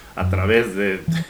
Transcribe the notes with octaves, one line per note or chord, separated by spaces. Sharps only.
F#2
E3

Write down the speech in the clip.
a través de